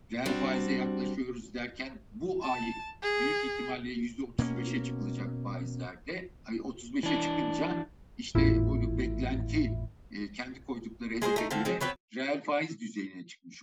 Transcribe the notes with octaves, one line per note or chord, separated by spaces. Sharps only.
G3 C4 D4 F#4
A5
G#4
B2 A#3 B3 C#4
E3 D4
G#1 E2 A2 E4 F4
G#3 G#4 A#4 C5
A3 D#4
D3 F3 C4 F5
G#3 C4
B3 C4 B4 C#5